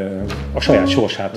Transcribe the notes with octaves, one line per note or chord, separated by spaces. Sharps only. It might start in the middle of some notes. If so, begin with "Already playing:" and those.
C#2
F#2 C#4 C#5